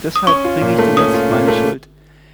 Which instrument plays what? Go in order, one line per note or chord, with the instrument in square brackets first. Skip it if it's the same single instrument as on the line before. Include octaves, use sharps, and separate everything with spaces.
[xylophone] D#6
[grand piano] C#4 [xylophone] C#6
[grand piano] F4
A#2
A3
[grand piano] C#4 [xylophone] D#6
[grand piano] F4
A#2
A3